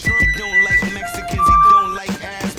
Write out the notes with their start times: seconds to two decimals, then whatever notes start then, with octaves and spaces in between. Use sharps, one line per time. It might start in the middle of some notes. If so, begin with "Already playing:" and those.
0.05 B6
1.02 F5
1.38 D6